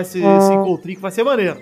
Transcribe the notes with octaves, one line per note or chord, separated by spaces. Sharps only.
G3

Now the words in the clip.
esse, esse encontrinho que vai ser maneiro.